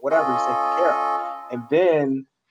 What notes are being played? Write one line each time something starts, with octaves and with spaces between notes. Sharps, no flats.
C#4 F4 A4 D#5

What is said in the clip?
whatever he's taking care of. And then